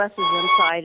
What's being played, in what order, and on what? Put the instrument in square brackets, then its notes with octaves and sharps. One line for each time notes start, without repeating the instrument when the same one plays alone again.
[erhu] C#6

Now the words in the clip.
us is inside